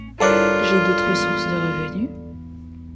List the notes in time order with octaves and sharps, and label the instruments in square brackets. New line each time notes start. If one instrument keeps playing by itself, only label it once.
[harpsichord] G2 A#4 C#5 [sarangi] F4 [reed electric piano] A4 D5 F#6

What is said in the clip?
j'ai d'autres sources de revenus,